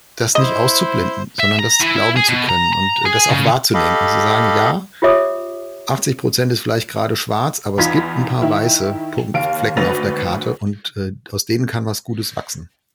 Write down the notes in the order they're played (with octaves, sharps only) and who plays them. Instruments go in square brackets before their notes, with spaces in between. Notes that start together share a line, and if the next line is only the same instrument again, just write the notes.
[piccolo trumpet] E4 [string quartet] C5 [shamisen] D#5
[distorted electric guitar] E5
A#5
E3
E4
G#4
B2
A#5
A#5
G#4
C#3
[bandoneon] G4 A4 D#5 F5 B5
[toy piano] F4 G4 C#5 E5 D6 D#6
[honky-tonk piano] E2 D#4 F4 B5 G#6 B6
D#3 E4
D#2 F5 D7
G#1 D2 B4 A6 A#6 F7